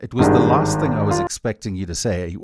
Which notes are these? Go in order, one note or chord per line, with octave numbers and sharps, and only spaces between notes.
G#1 G2 D#3 G#3 D4
F4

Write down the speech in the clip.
It was the last thing I was expecting you to say.